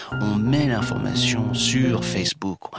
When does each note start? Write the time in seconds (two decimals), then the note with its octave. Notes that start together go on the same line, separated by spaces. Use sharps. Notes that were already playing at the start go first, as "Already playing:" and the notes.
0.11 C2 F6
0.46 C2
0.80 B2 F6
1.14 B2
1.49 A#1
1.83 F3